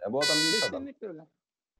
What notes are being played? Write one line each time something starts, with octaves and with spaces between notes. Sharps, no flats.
B4